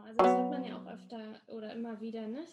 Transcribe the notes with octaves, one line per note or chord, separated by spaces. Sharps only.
F#3 B3